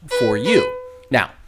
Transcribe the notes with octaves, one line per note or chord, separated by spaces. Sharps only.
B4
B4